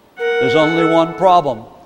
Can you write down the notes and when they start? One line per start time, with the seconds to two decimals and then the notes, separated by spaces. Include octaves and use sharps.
0.19 A#4 F#5
0.60 A4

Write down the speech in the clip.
There's only one problem.